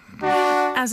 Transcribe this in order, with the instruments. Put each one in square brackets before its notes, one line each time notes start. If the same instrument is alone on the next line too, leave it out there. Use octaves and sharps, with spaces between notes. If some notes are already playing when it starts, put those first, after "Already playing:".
[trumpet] D4 [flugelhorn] F#4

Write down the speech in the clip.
hmm. As